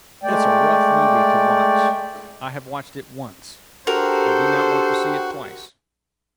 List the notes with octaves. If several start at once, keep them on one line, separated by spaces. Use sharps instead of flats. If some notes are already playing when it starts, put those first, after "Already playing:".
G#3 A3 D5 G5
D4 F#4 G4 A4 A#4 C5